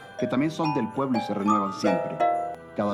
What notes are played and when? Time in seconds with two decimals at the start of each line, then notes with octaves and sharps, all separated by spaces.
0.19 D#5
0.64 G5 A5 B5
1.14 D5 G5 G#5
1.46 A5 D6 D#6
1.84 B4 C5 D#5 E5 G#5 A#5
2.20 E4 F#4 A#4 D5 D#5 F5